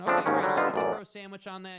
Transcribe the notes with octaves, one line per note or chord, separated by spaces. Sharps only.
C#3 F3 A3 C4 D4
D#2 G#2 D#3 C#4
D3 F#3 G3
B2 D3 B3 D#4 F4
A1 F#2 D5